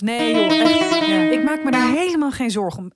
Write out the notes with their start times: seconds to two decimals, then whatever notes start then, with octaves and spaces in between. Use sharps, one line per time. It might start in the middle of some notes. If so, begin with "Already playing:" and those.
0.19 D#4
0.34 E4
0.50 D#4
0.65 E4
0.81 F#4
0.91 E4
1.01 D#4
1.73 B3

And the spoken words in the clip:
Nee joh, echt, ja. ik maak me daar helemaal geen zorgen om.